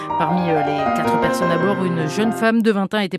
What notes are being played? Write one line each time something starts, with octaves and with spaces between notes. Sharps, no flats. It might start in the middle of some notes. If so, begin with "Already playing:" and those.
Already playing: D#3 G3 C6 D6
G2 A#5
G5
D4 F5
G#5
D4 G5
F5
G3 G5
D#5
A#2 F5
A#2 A#4
C4 C5
G3 C5
C3 C5
C3
F3
C3
F5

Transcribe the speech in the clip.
Parmi euh, les quatre personnes à bord, une jeune femme de 20 ans a été